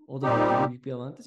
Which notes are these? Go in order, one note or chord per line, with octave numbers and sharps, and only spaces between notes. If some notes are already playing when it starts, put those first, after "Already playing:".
A#2 G3 C4 D#4 G4